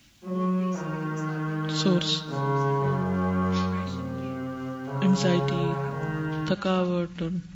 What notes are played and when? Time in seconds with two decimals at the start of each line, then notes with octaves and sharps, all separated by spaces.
0.24 F#3
0.76 D#3
2.29 C#3
2.81 F#2
3.84 C3
4.87 C#3
5.89 D#3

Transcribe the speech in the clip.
وہ بیسیکلی مسادے ہیں سورس سورسز ہیں ڈپریشن کے انگزائٹی تھکاوٹ اور